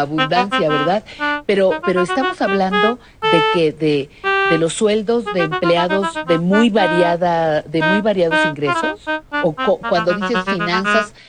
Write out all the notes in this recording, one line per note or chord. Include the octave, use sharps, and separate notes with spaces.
C4
B3
C4
C4
D4
D#4
F4
F4
F#4
F#4
G4
G#4
A4
G4
G#4
G4
F#4
F4
E4
D#4
E4
D#4
C4
D4
D#4
D#4
D#4
F4
E4
D#4
D#4
D4
C4
A#3
A3
G#3
F#3
F#3
G3
G#3
A3
G#3